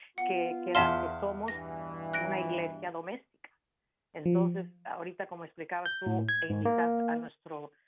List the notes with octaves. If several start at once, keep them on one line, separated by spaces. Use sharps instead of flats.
B3 F4 F#5
E2 E5 F5 A5 C6
G2 B2 E3 A#6
F#6 A#6 D7
F3
G6
A2
G#6
G#2
A#3